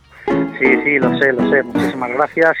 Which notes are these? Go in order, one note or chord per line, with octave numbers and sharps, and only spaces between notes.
E3 A3 C#4 F4 G#4
A#3 D#4 F#4 A4
C3 E3 G3 B3 E4
B2 G3 B3 E4 G#4
A#2 F#3 A#3 D4